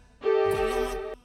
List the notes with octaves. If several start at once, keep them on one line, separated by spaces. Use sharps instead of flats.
G4 A4 D#5